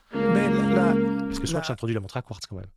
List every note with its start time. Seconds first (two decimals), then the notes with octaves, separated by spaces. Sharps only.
0.14 C#2 A#3